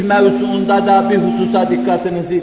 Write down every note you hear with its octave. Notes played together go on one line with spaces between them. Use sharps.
A#3
B3
A#3
B3